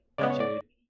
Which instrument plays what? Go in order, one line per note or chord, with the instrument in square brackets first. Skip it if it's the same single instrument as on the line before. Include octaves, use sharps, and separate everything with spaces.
[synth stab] C#3 G#3 B3 [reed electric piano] D5
[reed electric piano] C#5
D5